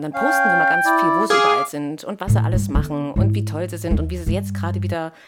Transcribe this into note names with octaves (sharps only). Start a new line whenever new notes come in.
C#4 F5 G5
E4 D5
G#4 F5 D6 F6
A2
G2
D3 B3
G#2 E4
D#2
G2